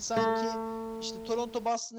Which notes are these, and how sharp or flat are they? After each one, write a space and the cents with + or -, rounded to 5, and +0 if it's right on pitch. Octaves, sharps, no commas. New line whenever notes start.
A3 +35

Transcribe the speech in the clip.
sanki işte Toronto Boston